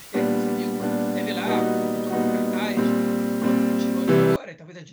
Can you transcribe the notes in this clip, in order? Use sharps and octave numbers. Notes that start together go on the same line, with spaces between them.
A#2 G3 B3 D4
A#2 G3 B3 D4
A#2 G3 B3 D#4 F#4
A#2 G3 B3 D#4 F#4
A#2 G3 C4
A#2 G3 C4
C3 E3 G3